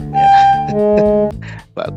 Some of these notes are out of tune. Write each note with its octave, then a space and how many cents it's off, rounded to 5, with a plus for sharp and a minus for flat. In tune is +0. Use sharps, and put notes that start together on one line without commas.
G5 +15
G#3 +10